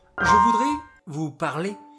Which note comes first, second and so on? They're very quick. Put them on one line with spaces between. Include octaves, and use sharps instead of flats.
F6 G6 D6 A#5 C6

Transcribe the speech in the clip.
je voudrais vous parler